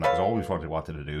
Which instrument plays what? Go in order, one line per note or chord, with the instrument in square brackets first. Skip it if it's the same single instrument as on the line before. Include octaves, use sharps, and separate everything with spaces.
[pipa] A4 B4 C#5 F5